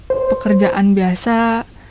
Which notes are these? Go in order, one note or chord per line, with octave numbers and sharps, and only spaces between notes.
C5